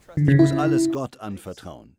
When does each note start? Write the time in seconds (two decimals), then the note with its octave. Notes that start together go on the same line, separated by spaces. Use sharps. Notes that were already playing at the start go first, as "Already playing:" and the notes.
0.17 D3
0.28 C#3
0.39 E4